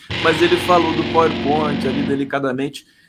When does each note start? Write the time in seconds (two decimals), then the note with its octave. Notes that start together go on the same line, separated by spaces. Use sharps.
0.10 F#2 A#2